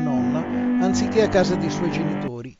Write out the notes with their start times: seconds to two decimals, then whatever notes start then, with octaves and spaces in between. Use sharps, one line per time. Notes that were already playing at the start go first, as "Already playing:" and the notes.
Already playing: B3
0.17 G2
0.42 B3
0.66 B3
0.92 G2
1.17 D3
1.43 G3
1.68 D3
1.93 G3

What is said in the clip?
nonna anziché a casa dei suoi genitori,